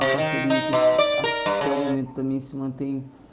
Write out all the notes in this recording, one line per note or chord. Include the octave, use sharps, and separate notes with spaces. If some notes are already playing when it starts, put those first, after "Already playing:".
C3
D#3
D#4
B2
D5
A#4
G2
C#3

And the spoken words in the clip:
a parceria que até o momento também se mantém